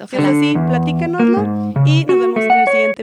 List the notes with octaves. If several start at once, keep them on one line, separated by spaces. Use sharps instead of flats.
D3
E2
A#3
G#2
C#3
F#4
A3
F#5
C#5